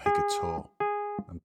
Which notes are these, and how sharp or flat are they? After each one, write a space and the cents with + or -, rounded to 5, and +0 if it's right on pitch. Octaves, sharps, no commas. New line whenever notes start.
G#4 -30
G#4 -10